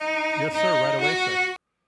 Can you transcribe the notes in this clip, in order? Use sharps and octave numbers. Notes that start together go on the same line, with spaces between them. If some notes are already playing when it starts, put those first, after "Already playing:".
Already playing: D#4
D#4
F#4